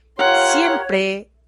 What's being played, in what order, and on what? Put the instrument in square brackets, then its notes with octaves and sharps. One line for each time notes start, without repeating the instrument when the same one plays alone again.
[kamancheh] F4 C6 [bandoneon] G4 A#4 [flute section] C#5 [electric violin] F#5